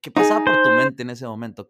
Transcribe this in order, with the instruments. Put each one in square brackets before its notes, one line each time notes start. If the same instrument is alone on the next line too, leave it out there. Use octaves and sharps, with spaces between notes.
[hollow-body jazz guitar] D#4 G#4
[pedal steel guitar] C5